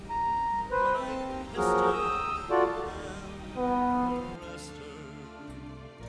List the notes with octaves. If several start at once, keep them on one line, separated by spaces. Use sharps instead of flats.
A#5
B4 C5
C4
F3 F#3 A#3 F#4 G#4 A#4
D#6 E6
F4 F#4 A4 D5
B3